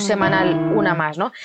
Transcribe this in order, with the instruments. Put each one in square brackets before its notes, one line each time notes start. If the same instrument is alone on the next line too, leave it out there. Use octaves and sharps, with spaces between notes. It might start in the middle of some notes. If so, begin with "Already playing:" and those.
[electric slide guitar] D#3 E4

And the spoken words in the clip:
semanal una más, ¿no?